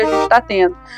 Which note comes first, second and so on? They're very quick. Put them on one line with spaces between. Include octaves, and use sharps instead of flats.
D#4 A#4 G4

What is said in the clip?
a gente está tendo.